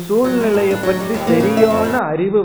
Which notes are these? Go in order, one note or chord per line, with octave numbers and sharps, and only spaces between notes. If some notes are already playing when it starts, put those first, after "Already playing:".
F#3
G#3
G2
D4
F#3
G3
D#2
A#3
C#3
E5
F2
C#3